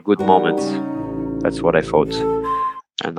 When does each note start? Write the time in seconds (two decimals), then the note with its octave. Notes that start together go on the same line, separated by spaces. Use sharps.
0.19 G3 D#4 F#4 A#4
0.57 C#3 C#4
0.94 A1
2.07 A4
2.44 C6